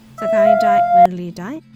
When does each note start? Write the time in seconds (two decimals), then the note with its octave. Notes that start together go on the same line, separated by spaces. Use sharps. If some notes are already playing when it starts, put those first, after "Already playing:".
0.18 E5
0.46 F5